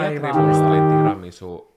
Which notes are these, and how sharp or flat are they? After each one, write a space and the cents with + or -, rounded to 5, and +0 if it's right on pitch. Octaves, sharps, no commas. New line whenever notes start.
D#3 +0 G4 +0